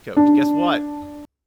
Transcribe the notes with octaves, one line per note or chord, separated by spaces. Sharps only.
D4